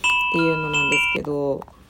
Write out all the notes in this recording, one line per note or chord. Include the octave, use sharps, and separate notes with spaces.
B5 E7 G7
F6
B5 E7 G7
D7 F7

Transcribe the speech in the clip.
っていうのなんですけど、